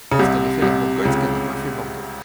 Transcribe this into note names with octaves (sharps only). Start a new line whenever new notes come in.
C#3
C2 C3
C2 C3
C#2 C#3